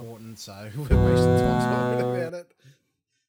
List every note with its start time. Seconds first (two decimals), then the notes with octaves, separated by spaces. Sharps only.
0.91 G2 B2 E3
1.44 A3